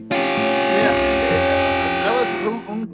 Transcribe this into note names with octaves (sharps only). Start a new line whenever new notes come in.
C#4 F4 G4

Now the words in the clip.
Y mira, eh, acaba de pasar un,